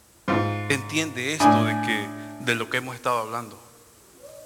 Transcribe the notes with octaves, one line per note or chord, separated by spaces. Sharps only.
G#2 F4
A2 D4 G#5 D#6